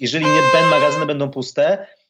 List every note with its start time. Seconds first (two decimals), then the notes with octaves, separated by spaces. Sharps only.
0.23 C5